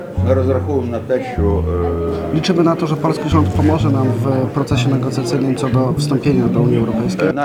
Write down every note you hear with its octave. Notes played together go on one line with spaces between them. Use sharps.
F#2
E2
F#2
F#2
A2
A2
B2
B2
E3
D3
E3
F#3
F#3
D3
E3
A3
A3
F#3